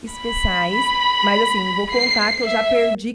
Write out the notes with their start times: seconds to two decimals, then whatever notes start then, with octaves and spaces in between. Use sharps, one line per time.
0.12 B5
1.90 C7
2.44 E5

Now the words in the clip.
especiais, mas assim, vou contar que eu já perdi